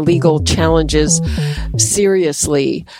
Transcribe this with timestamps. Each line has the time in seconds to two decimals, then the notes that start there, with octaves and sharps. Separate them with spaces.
0.12 C3
0.25 D3
0.40 E2
0.59 F2
0.70 G#1
0.92 A1
1.07 E3
1.26 D2
1.38 D3
1.57 G#1
1.74 A2